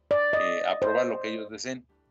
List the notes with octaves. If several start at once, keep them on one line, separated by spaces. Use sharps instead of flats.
D5
D#5
C5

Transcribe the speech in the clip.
eh, aprobar lo que ellos deseen.